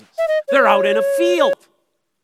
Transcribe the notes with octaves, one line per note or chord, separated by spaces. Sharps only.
E5
D#5
C#5
C#5